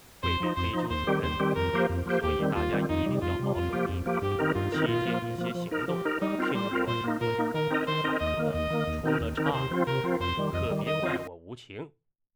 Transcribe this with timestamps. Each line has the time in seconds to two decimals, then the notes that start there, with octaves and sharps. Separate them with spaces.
0.23 F2 C5
0.40 F3 D#4
0.56 F2 C5
0.73 F3 D#4
0.90 D#2 C5
1.07 D#3 G3 C4 G4
1.23 D#2 C5
1.40 D#3 G3 C4 G4
1.56 F2 A#4
1.73 F3 A#3 G4 C5
1.89 F2
2.06 F3 A#3 G4 C5
2.23 D#2 G4
2.39 D#3 G3 C4
2.55 D#2 F4
2.73 D#3 G3 C4
2.89 F2 D#4
3.06 C3 G3
3.22 F2 F4
3.39 C3 G3
3.55 F2 F4
3.73 F3 A#3 G4
3.89 F2
4.06 F3 A#3 G4
4.22 G2 G4
4.39 D#3 C4 D#4 A#4
4.55 G2 F4
4.72 D#3 C4 D#4 A#4
4.88 A#2 F4
5.05 F3 A#3
5.22 A#2
5.38 F3 A#3
5.54 F3
5.71 D#4 A#4
5.88 F3 G4
6.05 D#4 A#4
6.22 G3 D#4
6.39 C4 F4 A#4
6.55 G3 C5
6.71 C4 F4 A#4
6.87 A#2 C5
7.04 A#3 D#4
7.21 A#2 A#4
7.38 A#3 D#4
7.54 D#3 A#4
7.71 C4 D#4 A#4 D#5
7.87 D#3 C5
8.04 C4 D#4 A#4 D#5
8.20 D#2 D#5
8.37 D#3 A#3
8.54 D#2 D#5
8.71 D#3 A#3
8.87 D#2
9.04 D#3 C4 D#4 A#4
9.20 D#2
9.37 D#3 C4 D#4 A#4
9.53 C3 C5
9.71 F3 C4 F4
9.87 C3 A#4
10.04 F3 C4 F4
10.20 F2 C5
10.37 D#3 G3
10.53 F2 D#5
10.70 D#3 G3
10.86 D#3 D#5
11.03 C4 F4 D#5